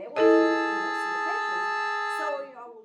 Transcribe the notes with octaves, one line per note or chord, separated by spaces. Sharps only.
E4 G#4 A4 D#5 A5 E6